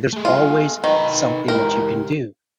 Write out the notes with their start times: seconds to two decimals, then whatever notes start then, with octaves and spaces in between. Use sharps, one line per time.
0.13 A3 G#4
0.25 F4
0.84 D#3 D#4 B4
1.48 C#2 G4 A#4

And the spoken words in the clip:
There's always something that you can do.